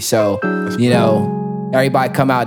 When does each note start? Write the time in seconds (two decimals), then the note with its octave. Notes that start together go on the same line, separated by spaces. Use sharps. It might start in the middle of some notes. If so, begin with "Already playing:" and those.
0.20 C5
0.42 F#3 D4 E4 G#4 E6 G6
0.92 C#3 F#3 G#3 G#4 G#5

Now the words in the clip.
So you know, everybody come out.